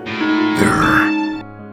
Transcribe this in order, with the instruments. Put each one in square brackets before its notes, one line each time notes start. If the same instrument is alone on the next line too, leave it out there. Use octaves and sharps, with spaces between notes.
[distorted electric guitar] A2
[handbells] D#4
[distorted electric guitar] A5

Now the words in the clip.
There